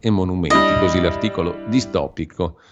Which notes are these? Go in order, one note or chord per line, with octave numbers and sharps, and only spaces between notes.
G3 D4 E4 D#5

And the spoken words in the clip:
e monumenti, così l'articolo distopico